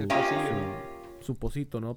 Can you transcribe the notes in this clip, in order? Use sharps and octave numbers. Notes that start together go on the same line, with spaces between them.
A#3 C#4 F4 G4 D#5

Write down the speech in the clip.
El pocillo, su, ¿no? Su pocito, ¿no?